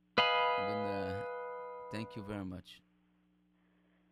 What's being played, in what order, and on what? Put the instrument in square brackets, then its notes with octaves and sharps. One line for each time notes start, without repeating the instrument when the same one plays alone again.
[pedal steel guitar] B4 D#5 F5 G#5 B5